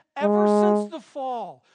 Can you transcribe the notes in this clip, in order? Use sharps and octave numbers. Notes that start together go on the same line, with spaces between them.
G#3